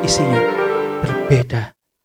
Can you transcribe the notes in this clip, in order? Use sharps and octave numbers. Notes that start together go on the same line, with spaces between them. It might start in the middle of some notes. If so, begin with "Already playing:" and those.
Already playing: G2 F3
C5
A#4
G2 D3 G3 A4
G4
A4
F2 C3 G3 G4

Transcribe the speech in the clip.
isinya berbeda